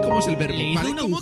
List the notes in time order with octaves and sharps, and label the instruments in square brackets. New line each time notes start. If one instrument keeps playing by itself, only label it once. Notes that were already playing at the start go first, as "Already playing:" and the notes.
Already playing: [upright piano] C#3 G3 D#5
A#5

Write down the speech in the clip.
cómo es el verbo. Le hizo Vale, un ¿cómo